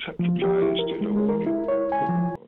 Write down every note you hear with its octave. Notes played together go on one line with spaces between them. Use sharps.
F3
G4
E4
A#4
G#3
G#3
A#4
E4
C#5
G#5
F3